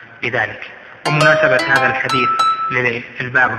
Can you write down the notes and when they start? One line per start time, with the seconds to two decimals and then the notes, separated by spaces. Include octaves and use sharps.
1.06 F4
1.21 D#5
1.59 E4
1.76 C4
2.09 E6
2.39 E6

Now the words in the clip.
بذلك. ومناسبة هذا الحديث للباب